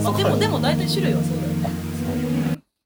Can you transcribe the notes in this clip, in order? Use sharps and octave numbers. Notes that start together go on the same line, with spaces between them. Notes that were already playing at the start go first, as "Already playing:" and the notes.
Already playing: G#2 D#3 G#3
A#3
F2 D#3
A#3
A#3
F2 D#3 A#3
B3
C#4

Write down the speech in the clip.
まあでもでも大体種類はそうだよね。あ、そう。うん。